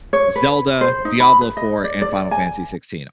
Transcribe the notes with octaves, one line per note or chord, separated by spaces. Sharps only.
C#5
B4
C5
D#4
B5
B4
D#5
D5
D5
G#5